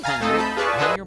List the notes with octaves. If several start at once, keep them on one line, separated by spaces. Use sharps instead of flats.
F5 G#5 A#5 A6 C7
A3 C4 D#4 A4 D#5
A5 B5 G6
F4 G#4 B4 D5 A5 C#6
G#4 B4 C5 D#5 E5 F#5